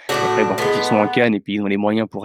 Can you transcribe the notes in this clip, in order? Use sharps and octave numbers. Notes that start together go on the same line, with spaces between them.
A2 E3 A3 D4 F#4
A2 G#3 B3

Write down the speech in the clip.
Mais après, bon, quand ils sont en Cannes et puis ils ont les moyens pour